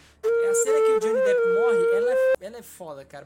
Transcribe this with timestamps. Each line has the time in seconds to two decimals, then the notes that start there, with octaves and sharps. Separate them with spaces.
0.24 A4
0.28 A#4
0.66 A4
1.01 A4
1.15 C5
1.26 B4
1.38 A#4
2.02 B4
2.11 C5